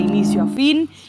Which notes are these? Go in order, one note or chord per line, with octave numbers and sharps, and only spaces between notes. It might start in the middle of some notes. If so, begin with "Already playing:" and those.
Already playing: D#3 G#3 D4 F4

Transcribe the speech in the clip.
inicio a fin,